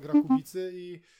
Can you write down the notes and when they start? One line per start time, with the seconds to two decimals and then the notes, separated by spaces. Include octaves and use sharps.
0.14 D4
0.30 C4